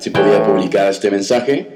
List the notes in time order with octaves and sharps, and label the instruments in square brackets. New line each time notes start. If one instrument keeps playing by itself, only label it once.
[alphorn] A2 [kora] E3 G5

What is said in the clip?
si podía publicar este mensaje.